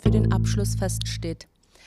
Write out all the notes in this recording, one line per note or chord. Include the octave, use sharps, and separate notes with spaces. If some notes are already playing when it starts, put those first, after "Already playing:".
A1